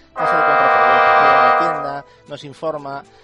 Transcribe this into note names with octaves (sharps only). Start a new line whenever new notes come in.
A#3 B3 G4 C5 D#5